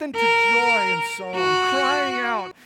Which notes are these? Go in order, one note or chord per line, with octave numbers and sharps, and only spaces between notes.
A#4
F#4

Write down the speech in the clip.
then to joy and song, crying out